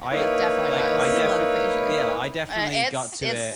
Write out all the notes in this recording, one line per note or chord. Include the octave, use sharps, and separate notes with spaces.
A#3 D#4 E4 B4 C#5